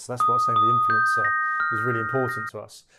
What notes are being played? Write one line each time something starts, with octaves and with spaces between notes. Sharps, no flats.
D#6
D#6
G6
A#6
F6
A#6
A#6